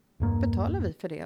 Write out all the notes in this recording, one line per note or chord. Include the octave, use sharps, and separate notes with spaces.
E1 G2 A#3